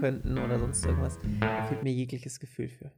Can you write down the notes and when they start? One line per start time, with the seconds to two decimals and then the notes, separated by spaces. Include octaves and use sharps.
0.24 B2
0.36 A2
0.60 F#2
0.83 E2
1.24 G#2
1.42 A2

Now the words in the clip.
könnten oder sonst irgendwas, da fehlt mir jegliches Gefühl für.